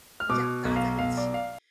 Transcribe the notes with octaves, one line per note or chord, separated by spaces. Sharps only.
F6
B2 D6
B1
F5
B1 F5
D5
F5